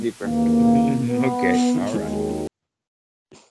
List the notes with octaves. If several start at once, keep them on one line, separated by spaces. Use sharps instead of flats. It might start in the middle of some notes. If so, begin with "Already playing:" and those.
D#2 C#3 E3 A#3
B3
D#2 D#3 F#3 G#3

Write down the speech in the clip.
deeper. okay, all right.